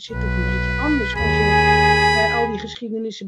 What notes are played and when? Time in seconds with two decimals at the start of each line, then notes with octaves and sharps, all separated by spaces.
0.11 B1 B4
1.16 D#2 G#4 G#5 B5